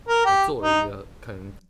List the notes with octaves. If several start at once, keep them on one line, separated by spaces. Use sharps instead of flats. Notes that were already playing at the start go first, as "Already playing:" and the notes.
A#4
G4
D#4